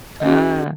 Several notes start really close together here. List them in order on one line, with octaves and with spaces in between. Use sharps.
D#5 C#4 F#4 G#4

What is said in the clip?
Ah.